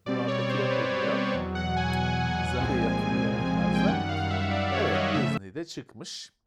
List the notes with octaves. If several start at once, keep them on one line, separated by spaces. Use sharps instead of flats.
B2 G3 C4 D5
C#5
C5
B4
C5
E2 B2 F#3
F#5
G#5
C2 A#2 F3 G#3 C4
G#5
G#5
G#5
G5
F#2 D#3 G3 F#5
F5
E5
D5
C#5
D#5
C#3 F3 A3 E5